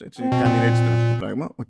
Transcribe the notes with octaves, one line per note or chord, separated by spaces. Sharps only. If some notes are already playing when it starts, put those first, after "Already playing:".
C4
B2
A#2